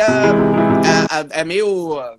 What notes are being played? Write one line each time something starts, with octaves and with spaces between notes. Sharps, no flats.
C3
E3 G#3
C3
E3 G#3
C3
E3 G#3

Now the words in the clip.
É, é, é, meio